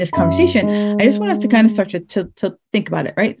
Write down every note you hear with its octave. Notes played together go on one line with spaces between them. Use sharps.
F#2 E5 B5
G#3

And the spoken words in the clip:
this conversation, I just want us to kind of start to, to, to think about it, right?